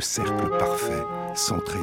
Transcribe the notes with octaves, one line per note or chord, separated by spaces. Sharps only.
G#4
G#2 G4
F3 G#4
A#2 G#4
F3